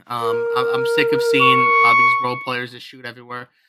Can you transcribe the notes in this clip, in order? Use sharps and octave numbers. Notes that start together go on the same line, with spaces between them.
A#4
C#6